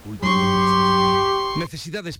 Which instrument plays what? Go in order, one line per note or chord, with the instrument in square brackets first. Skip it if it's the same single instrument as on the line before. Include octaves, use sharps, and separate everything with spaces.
[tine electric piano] G2 F#3 [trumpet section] G4 [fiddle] C6 C#6